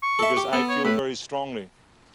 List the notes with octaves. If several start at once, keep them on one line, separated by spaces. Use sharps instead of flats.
C#6
A4 E5
G4
B3 A4
C#5
A2 B4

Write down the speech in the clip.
Because I feel very strongly